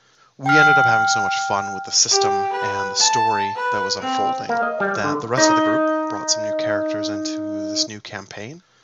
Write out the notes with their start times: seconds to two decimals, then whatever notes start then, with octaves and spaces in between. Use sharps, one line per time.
0.46 G5 F6
2.11 G4
2.53 B4
3.00 A5
3.56 B4
4.00 C4
4.49 A#3
4.63 D#5
4.80 G3
5.04 D3
5.37 D#4 D#5